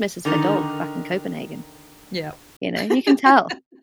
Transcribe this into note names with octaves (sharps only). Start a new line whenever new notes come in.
D3 D#3 D#4 A#4